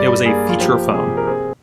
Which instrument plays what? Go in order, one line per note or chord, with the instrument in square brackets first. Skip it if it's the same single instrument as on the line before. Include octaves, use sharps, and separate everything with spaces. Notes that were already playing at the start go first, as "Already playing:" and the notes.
Already playing: [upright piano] G2 G3 D5
A#3 G#4
F4
F3 G4
C3 G#4
A#4
C4 G#4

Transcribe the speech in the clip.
It was a feature phone